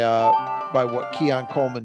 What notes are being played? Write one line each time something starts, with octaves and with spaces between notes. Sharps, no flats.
G3 A5
G5
C3
E5
C4 D5
G3 D5
C3 D5
F5
C4 G5
G3 G5
D3 E5
F5